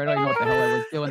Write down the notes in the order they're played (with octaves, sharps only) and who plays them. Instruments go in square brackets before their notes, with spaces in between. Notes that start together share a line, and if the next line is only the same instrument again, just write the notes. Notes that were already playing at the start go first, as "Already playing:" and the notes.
[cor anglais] E5
G#4
C#5
A#4
A4